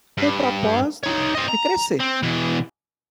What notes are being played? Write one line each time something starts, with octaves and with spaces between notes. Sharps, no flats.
G2
D#4 C#5
C4 D#5
A#5
C4
B2 E3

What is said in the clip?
com o propósito de crescer.